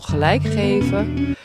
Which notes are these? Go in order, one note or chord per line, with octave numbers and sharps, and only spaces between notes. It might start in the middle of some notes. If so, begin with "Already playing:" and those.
F#2 D3
A3
B3
E2 B2 C#4
D4
C#4